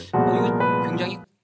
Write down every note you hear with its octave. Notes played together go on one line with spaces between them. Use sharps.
C2 A#2 F3 G#3 B3 F#4
A#4
B4